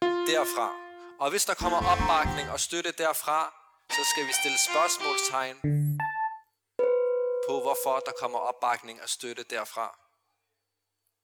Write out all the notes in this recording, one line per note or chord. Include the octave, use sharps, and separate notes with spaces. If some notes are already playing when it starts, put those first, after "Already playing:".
F4
F3 F#3 A#3 E4 A4
F2 D#3 A3 C4 C#6
D4 F#5 A#5
D#2 D#3 C4 G4 F#5
A#5
G5
F4
G4
D3
A5
B4 C5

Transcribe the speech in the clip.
derfra. Og hvis der kommer opbakning og støtte derfra, så skal vi stille spørgsmålstegn på, hvorfor der kommer opbakning og støtte derfra.